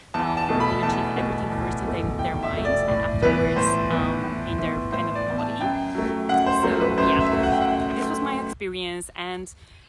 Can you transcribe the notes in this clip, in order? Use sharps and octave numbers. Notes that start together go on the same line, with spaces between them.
E2 A5
A5
B2 A3
B5
E2 A5
B2 A3
E2
B2 A3
E2 G5
E5
B2 A3
D5
A2 D5
E3 B3 B4
A2 C5
E3 B3
A2
E3 B3
A2 C5
D5
E3 B3
A5
F#2 G5
F#3 A3
F#2 F#5
C5
F#3 A3 C5
B4
F#2 C5
E5
F#3 A3
F#5
G5
F#2 F#5
F#3 A3